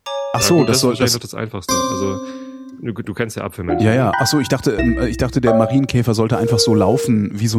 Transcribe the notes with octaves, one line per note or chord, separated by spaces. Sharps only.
C#5 G#5 A#5 D6
G4 D6 A6 D#7
G#4 E5
C4 C#4 C5 D6
D4 F4 F#4 F5
G5 A#5 B5 F#6 G6
B1 E4 A#6 E7
C#5 D5 E5 G5
A#4